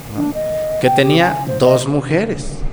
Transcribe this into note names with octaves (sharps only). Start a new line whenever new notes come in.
D4
D#5
G5
G4
G#5
C5
D#5